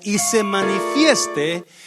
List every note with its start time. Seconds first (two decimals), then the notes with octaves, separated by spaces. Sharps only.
0.15 E4 F5 C#6 C#7 F#7
0.62 A3 F4 G#4 A#4 D5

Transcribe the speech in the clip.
y se manifieste